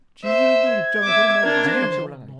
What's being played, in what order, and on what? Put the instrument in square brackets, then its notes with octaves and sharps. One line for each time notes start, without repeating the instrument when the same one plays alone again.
[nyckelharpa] C5 E5
[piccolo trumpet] G#6
[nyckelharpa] E5 D6
D4 A#4
C5